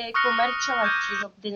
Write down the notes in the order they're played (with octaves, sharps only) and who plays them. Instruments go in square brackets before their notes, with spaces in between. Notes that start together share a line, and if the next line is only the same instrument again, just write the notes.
[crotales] C#6 D#6 F6 F#6 A#6 C#7
C#6 D6 G6 G#6 D#7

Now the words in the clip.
ku meriv çawa çîrok